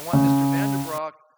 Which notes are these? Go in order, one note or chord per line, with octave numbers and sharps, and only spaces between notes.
C#3